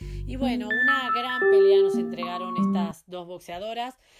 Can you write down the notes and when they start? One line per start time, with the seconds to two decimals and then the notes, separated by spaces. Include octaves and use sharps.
0.01 G1
0.42 B3
0.71 A6
0.88 E6
1.09 E6
1.29 A6
1.42 G4
1.94 A#3
2.23 C#6
2.58 G3